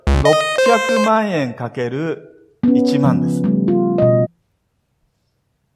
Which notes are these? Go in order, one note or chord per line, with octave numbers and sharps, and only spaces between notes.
C#2
D#5
C5
B3 C#4
C#3 F3
G3 A3
F4
B2 D#5